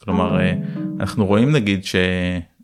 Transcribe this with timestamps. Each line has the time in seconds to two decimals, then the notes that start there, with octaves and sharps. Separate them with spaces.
0.10 G#3 A3 C#4 G#4 A5 C#6
0.29 D3 E3 G3 A#3
0.76 F#3 D#4
1.31 A#4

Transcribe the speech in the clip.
כלומר אנחנו רואים נגיד